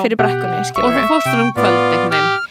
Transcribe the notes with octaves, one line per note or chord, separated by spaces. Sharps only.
B2 G4 F#5
A#1 E5 C#6
C3 G5
A2 B3 F4 D5
G4 F6